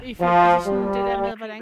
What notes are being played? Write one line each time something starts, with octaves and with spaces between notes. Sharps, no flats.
F3
G3